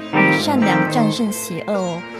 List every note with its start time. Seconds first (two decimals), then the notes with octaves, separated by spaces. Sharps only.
0.13 D#3 G3 C4 G4
0.38 G#2
0.62 D#3 G3 C4 G4
0.86 D#3